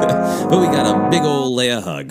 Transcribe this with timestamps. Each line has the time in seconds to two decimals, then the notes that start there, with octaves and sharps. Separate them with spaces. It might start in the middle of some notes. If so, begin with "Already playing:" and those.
Already playing: F2 F3 G#3
0.36 G#2 D#3 F#3 B3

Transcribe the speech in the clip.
but we got a big old Leia hug.